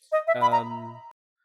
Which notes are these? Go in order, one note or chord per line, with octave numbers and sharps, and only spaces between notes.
D#5
E5
B5
A#5